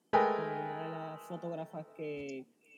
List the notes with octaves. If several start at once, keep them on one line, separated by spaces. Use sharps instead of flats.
G#3 A3 A#4 B4 G5 G#5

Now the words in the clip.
con una de las fotógrafas que...